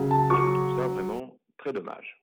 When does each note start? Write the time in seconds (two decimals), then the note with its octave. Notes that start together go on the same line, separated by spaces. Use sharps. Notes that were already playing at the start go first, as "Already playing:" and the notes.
Already playing: C#3 F#3
0.11 A5
0.30 F#3 C#6